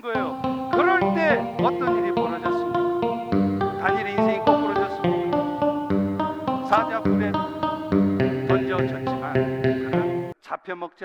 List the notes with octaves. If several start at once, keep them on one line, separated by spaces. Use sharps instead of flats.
C4
C4
F4
G3
A#3
F3
F4
A#3
F4
F4
A#3
G2
G4
G4
A3
D4
G4
F3
D4
D4
G2
D#4
C4
D#4
G2
D#4
D#4
G2
C3
C3
C3
C4
C3
C3
F3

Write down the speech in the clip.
거예요. 그럴 때 어떤 일이 벌어졌습니까? 단일의 인생이 거꾸로졌습니까? 사자 굴에 던져졌지만 그는 잡혀먹지